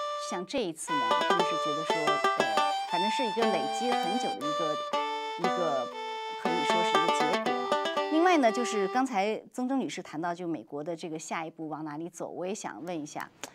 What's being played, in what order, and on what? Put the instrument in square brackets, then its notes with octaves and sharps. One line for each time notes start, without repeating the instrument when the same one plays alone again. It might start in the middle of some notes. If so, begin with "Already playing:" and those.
Already playing: [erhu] D5
B4
[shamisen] D4
E4
G4
[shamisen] A4 [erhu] D5
[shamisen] A4 [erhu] E5
[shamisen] G4
G4
[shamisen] E4 [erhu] G5
[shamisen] D4
[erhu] A5
[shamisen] A3 [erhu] G5
[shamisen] B3
[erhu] D5
[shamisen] D4 [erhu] A4
[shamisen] B3 [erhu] D5
[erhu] A4
[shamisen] B3 [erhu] A4
[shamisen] A3
G4
D4
B3
A3
[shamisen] B3 [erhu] G4
[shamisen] D4
E4
[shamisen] D4 [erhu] G4
[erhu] G4